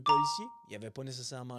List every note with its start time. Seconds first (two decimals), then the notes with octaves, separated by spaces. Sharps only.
0.06 A#5 D6